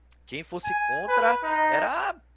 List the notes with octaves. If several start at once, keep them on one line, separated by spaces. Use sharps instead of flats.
G#5
B4
D#4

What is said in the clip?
quem fosse contra era